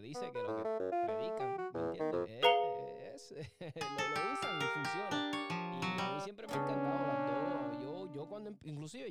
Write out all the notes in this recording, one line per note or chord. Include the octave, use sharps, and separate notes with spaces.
B3
B4
A2
A3
F#2
F4
A3
G4
F#4
E2
D#3
F2
G#4 B4 F5 A#5 C#7 G7
G#4
A4
G4
F5
A#4
G4
D4
C#5
F3
F#3
G3
C#3 B3 C#4 D4 A4